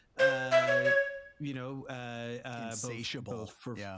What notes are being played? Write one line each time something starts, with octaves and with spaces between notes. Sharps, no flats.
C5
E5
C#5
C#5